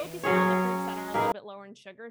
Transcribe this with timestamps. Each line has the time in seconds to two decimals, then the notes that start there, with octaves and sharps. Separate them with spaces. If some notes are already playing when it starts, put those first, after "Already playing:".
Already playing: E3
0.23 F#3 C#4 G#4 C#5
1.14 A#3 D#4 G#4 B4